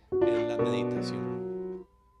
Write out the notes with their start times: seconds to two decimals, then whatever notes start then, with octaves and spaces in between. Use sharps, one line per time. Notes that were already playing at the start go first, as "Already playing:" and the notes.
0.12 F#4
0.21 D4 F4
0.58 B2 A#4
0.97 F#3